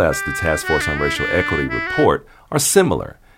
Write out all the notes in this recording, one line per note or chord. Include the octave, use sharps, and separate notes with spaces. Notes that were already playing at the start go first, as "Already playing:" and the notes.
G4
F#4
D4
E4
D4
E4
F#4